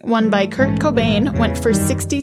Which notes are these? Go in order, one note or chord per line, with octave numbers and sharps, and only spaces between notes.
G2 E3 A3
A#1 G#2 E3 A3 C#4
A#1 G#2 E3 G3 A#3
E2 C#3 E3
F#2 D#3 G3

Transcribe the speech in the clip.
won by Kurt Cobain, went for sixty